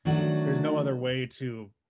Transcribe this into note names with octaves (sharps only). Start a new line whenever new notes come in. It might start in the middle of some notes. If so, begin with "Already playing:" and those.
D#3 F#3 A3 D4 F#4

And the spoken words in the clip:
There's no other way to